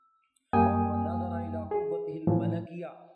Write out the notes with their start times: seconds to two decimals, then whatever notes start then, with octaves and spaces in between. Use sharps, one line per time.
0.53 F#2 G3 A#3 G5 G#5 D#6
1.71 G#4
2.27 A2 E3 F3